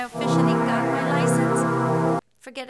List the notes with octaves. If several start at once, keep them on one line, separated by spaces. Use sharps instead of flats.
C3 E3 A#3